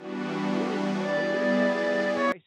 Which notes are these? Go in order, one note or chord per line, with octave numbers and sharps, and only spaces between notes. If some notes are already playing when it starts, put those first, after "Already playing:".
Already playing: E3 G3 B3 D4 F#4
C#5
G3 B3 E4 G#4 D5
C#5